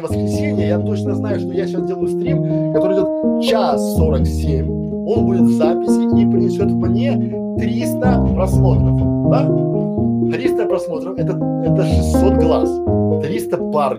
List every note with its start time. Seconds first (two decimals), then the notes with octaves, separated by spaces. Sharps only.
0.10 G#2
0.33 G#2
0.58 G#2
0.81 G#2
1.06 C4
1.30 F3
1.54 F3
1.78 F4
2.02 F3
2.27 D#3
2.50 D#4
2.74 D#4
2.99 D#4
3.23 A#3
3.47 C5
3.71 G#3
3.96 D#2
4.20 D#2
4.43 D#3
4.67 G#3
4.91 G#3
5.16 A#2
5.39 A#3
5.63 F4
5.87 A#3
6.12 A#2
6.36 F3
6.60 A#2
6.83 A#2
7.08 G#3
7.32 G#3
7.56 A#2
7.81 D#4
8.04 C2
8.28 C2
8.53 C3
8.76 C3
9.01 C3
9.24 D#3
9.49 F4
9.73 G#3
9.97 A#2
10.22 F4
10.45 F4
10.70 C5
10.94 C4
11.18 D#3
11.41 C4
11.66 D#3
11.90 D#2
12.14 C4
12.38 A#4
12.63 F4
12.87 G#2
13.11 A#4
13.35 F4
13.59 G#3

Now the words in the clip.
воскресенье, я точно знаю, что я сейчас делаю стрим, который идет час 47, он будет в записи и принесет мне 300 просмотров, да? 300 просмотров это, это 600 глаз, 300 пар